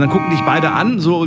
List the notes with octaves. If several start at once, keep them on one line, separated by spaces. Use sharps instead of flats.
D#4 G5 C#6